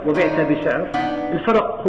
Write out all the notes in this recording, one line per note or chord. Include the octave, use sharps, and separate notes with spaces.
D#3 E3 D4 D#4 F4
E3
E3 B3 D4 D#4 B4 F#5